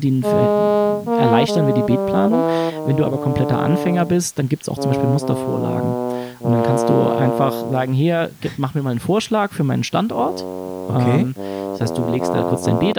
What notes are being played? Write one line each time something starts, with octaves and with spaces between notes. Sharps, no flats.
G#3
A#3
G#3
G3
E3
D#3
D3
C#3
C3
B2
A#2
F#2
G2
E2
F2
F2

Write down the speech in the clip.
denen erleichtern wir die Beetplanung. Wenn du aber kompletter Anfänger bist, dann gibt's auch zum Beispiel Mustervorlagen. Und dann kannst du einfach sagen, hier, mach mir mal einen Vorschlag für meinen Standort Okay. Ähm, das heißt, du legst da kurz dein Beet